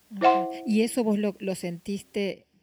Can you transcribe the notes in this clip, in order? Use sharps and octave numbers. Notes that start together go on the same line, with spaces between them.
E4 C5 E5 F#5 C6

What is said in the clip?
Ok. ¿Y eso vos lo, lo sentiste